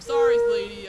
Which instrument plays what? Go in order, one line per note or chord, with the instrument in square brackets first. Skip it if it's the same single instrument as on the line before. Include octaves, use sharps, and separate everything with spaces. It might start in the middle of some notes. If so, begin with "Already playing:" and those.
[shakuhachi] A#4